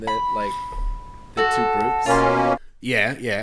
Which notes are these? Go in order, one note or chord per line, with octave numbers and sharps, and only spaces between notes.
B5
F#4 A4
B2 A#3 C#4 F4 C6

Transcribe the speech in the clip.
they're like the two groups, Yeah, yeah.